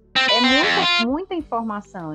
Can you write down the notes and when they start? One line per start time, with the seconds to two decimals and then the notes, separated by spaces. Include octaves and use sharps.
0.16 C4
0.29 B4
0.44 C4
0.63 F2
0.83 F4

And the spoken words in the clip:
É muita, muita informação.